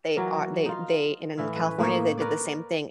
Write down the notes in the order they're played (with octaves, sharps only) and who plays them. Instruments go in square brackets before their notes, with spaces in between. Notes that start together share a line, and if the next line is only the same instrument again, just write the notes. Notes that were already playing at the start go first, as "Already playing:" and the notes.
[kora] E3 F#3 A#4 D5
D#4 F4
A2 E3 E4 F5
C#4 B4
A2 A#3 D#4 C#5
A#4 B4 C#5 D5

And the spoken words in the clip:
They are. They, they, in California, they did the same thing.